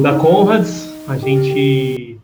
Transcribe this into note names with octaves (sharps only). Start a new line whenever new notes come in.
D#4
G4
G4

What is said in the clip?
da Conrads, a gente